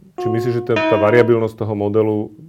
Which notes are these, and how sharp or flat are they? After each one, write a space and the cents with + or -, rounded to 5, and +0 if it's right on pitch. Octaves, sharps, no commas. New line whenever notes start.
F#4 -45
D#4 +45